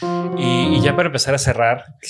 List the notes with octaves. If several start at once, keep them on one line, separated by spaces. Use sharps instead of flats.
F3 F4
F#4
F3
F4
F#2 D#4
F4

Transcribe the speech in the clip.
Y, ya para empezar a cerrar,